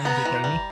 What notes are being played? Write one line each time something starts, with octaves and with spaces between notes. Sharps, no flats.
B3 A#5
E3
G3